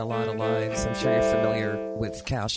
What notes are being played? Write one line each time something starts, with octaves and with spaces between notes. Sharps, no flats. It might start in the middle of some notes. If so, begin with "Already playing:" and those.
Already playing: E4 A4 C5 E5
A3
A3 E4 A4 C5 E5
G3
E4 A4 C5 E5
E4 A4 C5 E5